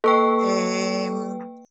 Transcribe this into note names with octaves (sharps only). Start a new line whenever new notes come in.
A#3 A4 B4 G5 C#6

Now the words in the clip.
אמ,